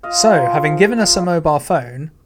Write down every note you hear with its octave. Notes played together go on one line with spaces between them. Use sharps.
F4 D#5 F5
D#5 F5
C#4 A#4 C5
G#4 A#4
F3
F4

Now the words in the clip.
So, having given us a mobile phone,